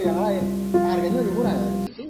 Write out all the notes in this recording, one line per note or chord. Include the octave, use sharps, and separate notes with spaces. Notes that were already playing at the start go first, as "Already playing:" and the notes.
C2 F4
C2
F3 F4
F3
C2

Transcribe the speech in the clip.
yang lain, harganya lebih murah. Itu